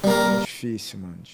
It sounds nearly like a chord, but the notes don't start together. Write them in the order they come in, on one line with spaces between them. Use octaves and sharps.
G3 A#3 A#4